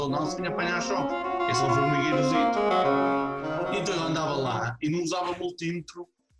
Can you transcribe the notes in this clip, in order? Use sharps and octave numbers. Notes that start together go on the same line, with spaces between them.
F3
F#3
F#3
G#3
A#3
A#3
C4
C#4
F4
F#4
F4
F#4
F4
C4
A#3
G#3
F#3
C#3
D#3
F3
F#3
D#3
C#3
D#3
F3
F#3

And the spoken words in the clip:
ou não sem apanhar choque. É só um formigueirozito. Então eu andava lá e não usava multímetro,